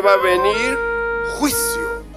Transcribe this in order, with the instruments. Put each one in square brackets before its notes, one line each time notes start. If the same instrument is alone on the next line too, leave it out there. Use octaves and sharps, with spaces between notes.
[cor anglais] B4
C5
C5
A#4
A#4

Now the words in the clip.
va a venir juicio